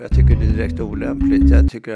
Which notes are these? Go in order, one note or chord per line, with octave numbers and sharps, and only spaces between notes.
C2
D#2
E2
E2
C#4
C#4
C#2